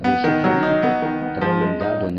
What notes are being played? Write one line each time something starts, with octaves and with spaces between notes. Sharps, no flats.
B3
D#3
F#3
D#4
B3
D#3
B3
F3
G#3
D#4